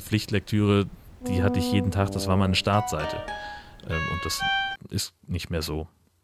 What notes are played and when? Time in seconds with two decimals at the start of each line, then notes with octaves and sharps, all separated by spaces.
1.24 B3
1.98 G2
2.73 F#5 B5
2.99 D#4 A#4 D5
3.28 G#5
3.90 C#5
4.39 G5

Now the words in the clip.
Pflichtlektüre, die hatte ich jeden Tag, das war meine Startseite. Ähm, und das ist nicht mehr so